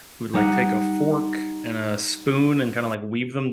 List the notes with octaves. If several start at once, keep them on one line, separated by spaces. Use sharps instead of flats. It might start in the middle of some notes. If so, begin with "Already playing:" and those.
G3 D#4 F#5